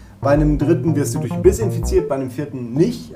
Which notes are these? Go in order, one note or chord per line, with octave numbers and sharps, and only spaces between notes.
A#2
G1
B2
A#2
D#3
F3
C#2
A#2
B1
A4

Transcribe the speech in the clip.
Bei einem dritten wirst du durch einen Biss infiziert, bei einem vierten nicht.